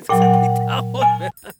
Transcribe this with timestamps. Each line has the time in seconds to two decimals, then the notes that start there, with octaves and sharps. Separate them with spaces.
0.09 A#2 F#3 G5
0.22 F#5
0.33 G5
1.02 G#5